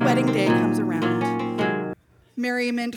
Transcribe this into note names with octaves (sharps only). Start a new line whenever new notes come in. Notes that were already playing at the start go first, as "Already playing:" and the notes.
Already playing: C3 D#3 F#3 A#3
C4
C4
A#2 F#3 D#4
A#2 F#3 F4
C#4
C4
C3 D#3 F#3 G#3